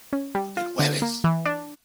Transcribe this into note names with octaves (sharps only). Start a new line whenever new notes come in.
C#4
G3
F4
D3
A#3
E3
D4